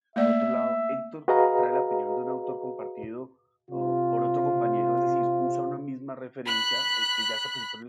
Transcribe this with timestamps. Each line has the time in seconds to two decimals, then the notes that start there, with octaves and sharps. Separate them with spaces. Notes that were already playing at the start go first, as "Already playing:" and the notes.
0.16 A3 A#3 D5 E5
1.28 F#4 G#4 B4 D#5 F5 A#5
3.71 C3 F4
6.46 B5 F#6